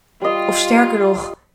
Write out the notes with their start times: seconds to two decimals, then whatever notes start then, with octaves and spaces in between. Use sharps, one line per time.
0.21 G3 F4 D#5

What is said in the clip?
Of sterker nog,